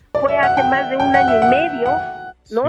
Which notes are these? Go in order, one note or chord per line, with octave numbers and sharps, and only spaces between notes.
D5
E5
F#5
G5
G5
F#5
E5
F#5
F#5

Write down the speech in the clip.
fue hace más de un año y medio. ¿No?